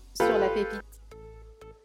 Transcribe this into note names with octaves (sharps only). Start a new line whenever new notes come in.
F4 G4 A4 B4